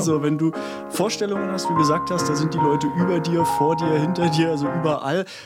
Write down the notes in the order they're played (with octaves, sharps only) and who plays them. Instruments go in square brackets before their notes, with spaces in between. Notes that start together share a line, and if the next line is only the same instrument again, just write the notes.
[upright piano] D#3 [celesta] C#6
[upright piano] G#3 C#4 F4 G#4
D#3
G#3 C#4 F4 G#4
[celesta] A#5
[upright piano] C#2 [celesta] C6
[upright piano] C#3 F3 A#3 F4
[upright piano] C#2 [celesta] A#5
[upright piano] C#3 F3 A#3 F4
[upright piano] C#2 [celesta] A#5
[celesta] G#5
A#5
[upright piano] C3 F3 C4 F4
[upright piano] C#2 [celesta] G#5
[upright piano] C3 F3 C4 F4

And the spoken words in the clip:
so. Wenn du Vorstellungen hast, wie du gesagt hast, da sind die Leute über dir, vor dir, hinter dir, also überall.